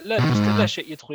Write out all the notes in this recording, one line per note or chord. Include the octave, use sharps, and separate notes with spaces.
B2
D#3
B2
G#2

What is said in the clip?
لا تست... لا شيء يدخل